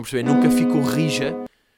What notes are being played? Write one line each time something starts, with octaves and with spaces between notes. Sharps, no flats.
G2
G#2 B3